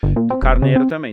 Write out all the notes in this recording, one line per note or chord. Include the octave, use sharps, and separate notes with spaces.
G1
A#2
C4
E1
C#3
C4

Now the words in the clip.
do carneiro também.